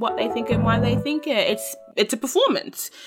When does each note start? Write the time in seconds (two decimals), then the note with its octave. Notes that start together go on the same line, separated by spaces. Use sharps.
0.08 F#4 A4
0.19 E4 G#4
0.30 F#4 A4
0.40 A4 C#5
0.51 A2 E3 G#3 B4 D5
0.61 B4 D5
0.72 C#5 E5
0.83 B4 D5
1.47 C#5 E5